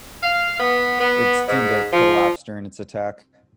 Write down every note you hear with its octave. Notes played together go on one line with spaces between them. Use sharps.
F5
B3
B3
G#2
F3